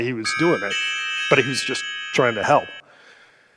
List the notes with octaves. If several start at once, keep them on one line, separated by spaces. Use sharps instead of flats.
D#6 E6 G6 G#6 C#7 D7
A#6 C#7 E7 F#7 G7
G#6 C#7 D#7 G7
F#7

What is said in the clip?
he was doing it, but he was just trying to help.